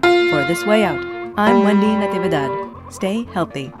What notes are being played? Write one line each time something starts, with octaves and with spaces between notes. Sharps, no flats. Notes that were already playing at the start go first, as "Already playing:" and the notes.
F4
G3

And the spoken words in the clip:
For This Way Out, I'm Wendy Natividad. Stay healthy.